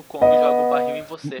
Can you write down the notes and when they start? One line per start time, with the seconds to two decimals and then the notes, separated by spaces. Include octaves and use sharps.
0.22 B3 D#5